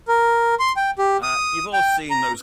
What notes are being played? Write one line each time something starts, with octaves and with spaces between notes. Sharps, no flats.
A#4
C6
G5
G4
D#6
G5
A#5